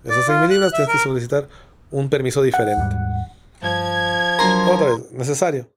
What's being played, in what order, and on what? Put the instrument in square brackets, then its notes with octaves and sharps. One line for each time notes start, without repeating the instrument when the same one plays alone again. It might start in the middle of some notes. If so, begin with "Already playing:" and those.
[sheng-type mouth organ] D5
F4
F#6
E5
A#4
[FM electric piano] F#5
[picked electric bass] D#2 G#2 G3
[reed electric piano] G2 [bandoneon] F3 [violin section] G#6
[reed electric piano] F#3 D4 A#4 [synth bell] A#5 C6